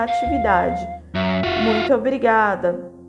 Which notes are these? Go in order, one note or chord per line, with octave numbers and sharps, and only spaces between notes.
F5
F#2 E5
F4 F#4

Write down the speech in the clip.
a atividade. Muito obrigada.